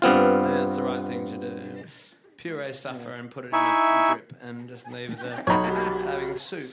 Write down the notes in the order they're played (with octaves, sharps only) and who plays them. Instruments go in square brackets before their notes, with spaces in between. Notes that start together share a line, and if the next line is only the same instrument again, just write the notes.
[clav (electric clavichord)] G2 B3 C4 F4
[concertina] D#4 E4 E5 G#5 C#6
[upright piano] B1 B5 [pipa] D#4 C#5
[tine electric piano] F#4 G4